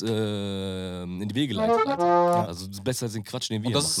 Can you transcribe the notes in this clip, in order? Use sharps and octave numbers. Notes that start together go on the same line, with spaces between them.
A3
A#3
A4
C#4
F3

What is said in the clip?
äh, in die Wege leitet, Alter. Ja. Also das ist besser als den Quatsch, den wir Und das machen.